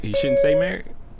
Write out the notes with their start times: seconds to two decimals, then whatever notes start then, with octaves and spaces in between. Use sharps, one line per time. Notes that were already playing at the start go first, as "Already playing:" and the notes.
0.14 C#5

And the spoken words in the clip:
He shouldn't stay married.